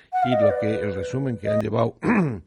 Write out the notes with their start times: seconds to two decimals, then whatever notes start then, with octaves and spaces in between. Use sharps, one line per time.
0.12 F#5
0.22 F5
0.32 D#5
0.41 D5
0.49 B4
1.45 D#5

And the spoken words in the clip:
y lo que el resumen que han llevado